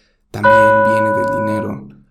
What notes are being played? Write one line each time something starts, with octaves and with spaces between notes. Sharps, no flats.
C#5 B5 F#6